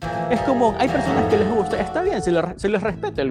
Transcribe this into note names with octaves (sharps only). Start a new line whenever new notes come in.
A#2 E3 F3
G3 G#4 A#4
E3 F3 G3 A#3 F#4 A#5
F2 G#2 A3 B3 C#5
G#3 F4 F#4 A4 C#5 D5
F#4 A4 D5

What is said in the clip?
es como, hay personas que les gusta, está bien, se les, se les respeta el